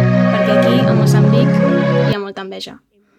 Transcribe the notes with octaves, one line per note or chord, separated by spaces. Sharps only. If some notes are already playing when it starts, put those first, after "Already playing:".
Already playing: B2 F#3 C#5 D#5
G5
C#3 F3 G#3
C#5
B4